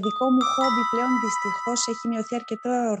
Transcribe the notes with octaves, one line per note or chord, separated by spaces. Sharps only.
D#6
D6 E6
B5 E6 B6